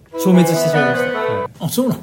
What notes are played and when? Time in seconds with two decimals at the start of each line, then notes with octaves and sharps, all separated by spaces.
0.12 E4 B4
0.32 E3 C5
0.52 B3 E5
0.73 B3 D5
0.94 B3 C5
1.14 A3 B4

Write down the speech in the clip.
消滅してしまいました。はい、あ、そうなの？